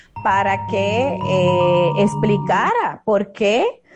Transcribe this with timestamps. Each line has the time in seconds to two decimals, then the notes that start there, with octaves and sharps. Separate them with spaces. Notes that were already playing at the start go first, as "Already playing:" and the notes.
0.16 G#2 A#5
0.34 G#2
0.51 G#2
0.68 F#3
0.86 F#3
1.04 G#2
1.21 D3 B5
1.34 A#5
1.39 F3
1.48 B5
1.56 D3 D6
1.74 D3 B5
1.92 G#3
2.09 D3
2.26 F#3
2.44 F#3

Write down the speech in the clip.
para que eh, explicara por qué